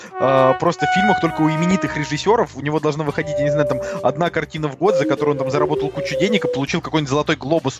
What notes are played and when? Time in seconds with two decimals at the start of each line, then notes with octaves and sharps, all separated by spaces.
0.14 F#4
0.81 F#5
1.32 D#4
3.10 G3 G4 D5
4.88 C5
5.03 D#4
5.17 A4
5.36 C5
5.54 F#4
5.71 G4
5.95 C#5
6.11 C5
6.27 B4
6.42 B4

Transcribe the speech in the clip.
э, просто в фильмах только у именитых режиссеров. У него должна выходить, я не знаю, там одна картина в год, за которую он там заработал кучу денег и получил какой-нибудь золотой глобус.